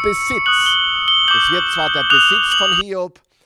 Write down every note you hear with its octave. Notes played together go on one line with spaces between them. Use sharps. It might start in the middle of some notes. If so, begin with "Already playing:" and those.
Already playing: C#6 E6 C#7
D#6 F#6 F#7
G7
G7
D6 G6 F#7
D#6 F#6 F7
F#7